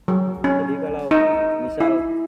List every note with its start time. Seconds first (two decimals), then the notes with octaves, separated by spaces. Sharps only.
0.08 F#3
0.44 C#4
1.11 D#4
1.80 E4